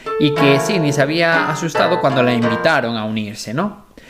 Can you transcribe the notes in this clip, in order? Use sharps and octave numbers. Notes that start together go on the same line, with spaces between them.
A4
E3 F#3 A3 A#3 C#4
F#3 D4 G#4
B2 A4 B4 A5
A2 F5
F2 B2 F3 A#4